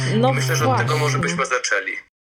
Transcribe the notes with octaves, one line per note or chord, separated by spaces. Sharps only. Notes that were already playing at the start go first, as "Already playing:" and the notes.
Already playing: C3
A#2
A#2
C3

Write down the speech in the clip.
No I myślę, że właśnie. od tego może byśmy zaczęli.